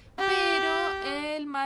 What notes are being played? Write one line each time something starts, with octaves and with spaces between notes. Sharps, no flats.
G4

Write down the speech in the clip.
pero el,